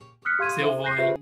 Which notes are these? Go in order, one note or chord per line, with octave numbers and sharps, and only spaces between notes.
D#6 F6 F#6 B6 C#7
G4 F5 C6 G#6 D#7
E4 A4 C5 E5
F#6 G6 A#6 C7
F4 G4 G#4 B4 C5 E5